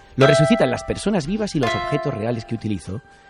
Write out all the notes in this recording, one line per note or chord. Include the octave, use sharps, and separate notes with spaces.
E5 G5
F4 E5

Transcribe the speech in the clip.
lo resucitan las personas vivas y los objetos reales que utilizo,